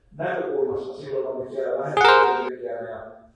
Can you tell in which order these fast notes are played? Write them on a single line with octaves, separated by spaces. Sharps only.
G#4 F#5 A#4 C5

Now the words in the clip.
näkökulmasta. Silloin oli siellä lähetystyöntekijänä ja